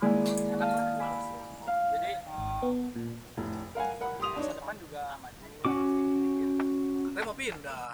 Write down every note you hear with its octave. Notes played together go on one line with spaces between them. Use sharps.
D#3 G#3 A#3 E4 G#4 D5
D#5 F5 A5 F6
G#5 B5 D6 E6
F5
G#1
B3
A#2
F1 A2
A#4 F5 F#5 G#5
A#4 F#5 B5
G4 C6 D#6 F7
D4 D#4 C#5
C#4 F#4 D6